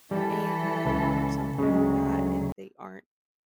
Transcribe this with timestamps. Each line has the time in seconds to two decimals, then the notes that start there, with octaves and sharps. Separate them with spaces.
0.11 E3 G3 A4
0.85 C#2
1.58 D2 C#3 F#3 G#3